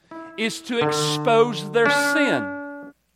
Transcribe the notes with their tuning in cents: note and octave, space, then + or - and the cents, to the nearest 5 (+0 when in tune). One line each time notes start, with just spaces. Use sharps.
E4 -15
D3 +35
D4 -45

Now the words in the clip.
is to expose their sin,